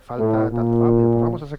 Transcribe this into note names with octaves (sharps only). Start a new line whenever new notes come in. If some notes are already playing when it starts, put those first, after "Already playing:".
A2
A#2